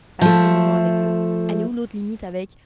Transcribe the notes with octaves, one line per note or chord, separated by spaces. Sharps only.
F3 A3